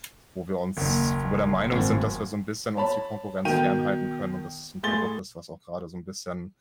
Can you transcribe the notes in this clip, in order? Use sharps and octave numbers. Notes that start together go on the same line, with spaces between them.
F#1 D#2
G#1
C#5 A5 B5
B2 D#3 G5 D#7
A2 G#4 C6 A6 G7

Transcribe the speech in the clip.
wo wir uns, wo wir der Meinung sind, dass wir so ein bisschen uns die Konkurrenz fernhalten können und das ein Produkt ist, was auch gerade so ein bisschen